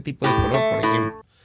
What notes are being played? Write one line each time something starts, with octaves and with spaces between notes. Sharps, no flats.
A2 G4
A3
A2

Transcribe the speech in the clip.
tipo de color, por ejemplo.